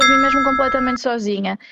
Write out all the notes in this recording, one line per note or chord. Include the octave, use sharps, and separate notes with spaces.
E6 G#6 C7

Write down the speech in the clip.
eu vim mesmo completamente sozinha.